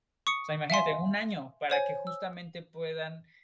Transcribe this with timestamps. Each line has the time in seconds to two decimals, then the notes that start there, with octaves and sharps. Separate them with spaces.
0.27 C#6 D#6 C#7
0.70 E5 F5 G#5 C6
1.70 C5 C#5 G#5
2.07 E6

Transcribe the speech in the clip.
O sea, imagínate, un año para que justamente puedan